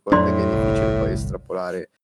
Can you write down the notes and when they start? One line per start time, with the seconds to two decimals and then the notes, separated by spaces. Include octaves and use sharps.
0.12 F2 A2 F#3 D4 C5 D5 C6
0.53 G1 C2